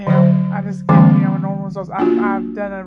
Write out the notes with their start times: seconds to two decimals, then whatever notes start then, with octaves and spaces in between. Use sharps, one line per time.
0.07 D3 F3 F#3 C5
0.89 D3 E3 G3 A3 B3 C#4
1.99 A#3 D4 F4 F#4